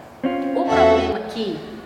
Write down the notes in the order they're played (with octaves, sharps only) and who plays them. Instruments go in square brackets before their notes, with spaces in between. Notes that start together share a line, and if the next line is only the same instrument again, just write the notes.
[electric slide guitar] C4 C#4 F4
[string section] E2 F#4 E5 [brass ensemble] A4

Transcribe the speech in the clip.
o problema aqui